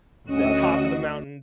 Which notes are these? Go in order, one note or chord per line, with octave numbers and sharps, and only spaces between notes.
D2 C#4 F#4 D#5